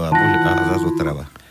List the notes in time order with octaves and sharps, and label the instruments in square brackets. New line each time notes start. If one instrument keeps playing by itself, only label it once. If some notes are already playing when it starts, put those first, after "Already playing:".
[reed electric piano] D#3 [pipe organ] E4 F4 [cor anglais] F#5 [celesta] A5 A#6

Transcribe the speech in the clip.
a bože, aha, zás otrava.